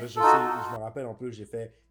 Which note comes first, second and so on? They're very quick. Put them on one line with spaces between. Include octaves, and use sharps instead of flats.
A4 F4 D#4 F#4